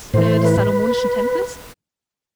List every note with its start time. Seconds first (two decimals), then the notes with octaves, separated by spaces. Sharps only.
0.14 A2 E3 C5
0.44 B4